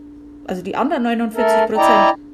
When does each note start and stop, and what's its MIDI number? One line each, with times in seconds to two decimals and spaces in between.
1.35 1.64 57
1.35 1.64 69
1.35 1.64 70
1.77 2.09 64
1.77 2.09 74
1.77 2.09 75
1.77 2.09 79
1.77 2.09 82